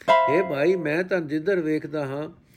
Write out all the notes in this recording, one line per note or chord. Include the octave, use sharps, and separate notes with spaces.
C5 E5 F5 B5